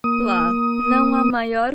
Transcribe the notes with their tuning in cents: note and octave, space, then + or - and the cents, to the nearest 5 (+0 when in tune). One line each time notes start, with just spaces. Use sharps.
A#3 +15 D#6 +15